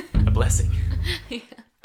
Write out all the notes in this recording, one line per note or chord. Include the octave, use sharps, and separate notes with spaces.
G#1 E2